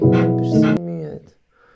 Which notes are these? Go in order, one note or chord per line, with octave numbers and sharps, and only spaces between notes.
B2 F#3 B3 E4 G#4
D#3 A3 D#4